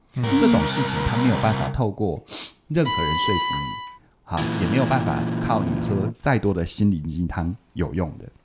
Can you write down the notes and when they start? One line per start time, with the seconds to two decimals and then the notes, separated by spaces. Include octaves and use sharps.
0.23 C2 A#4
2.86 B5
4.38 A#2 E3